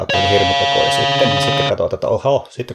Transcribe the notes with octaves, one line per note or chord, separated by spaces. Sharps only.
C#5 F5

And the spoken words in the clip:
oot tehnyt hirmutekoja sitten, ja sitten katsotaan, että oho, sitten